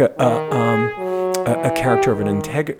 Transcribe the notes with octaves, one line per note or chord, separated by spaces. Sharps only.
D#3
G#4
F#3
E3
G4
D#3